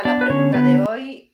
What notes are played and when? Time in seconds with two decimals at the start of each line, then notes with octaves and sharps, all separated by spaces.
0.05 B3 D4 D5
0.21 B4
0.30 D3 C#4 C#5
0.54 D3 B3 B4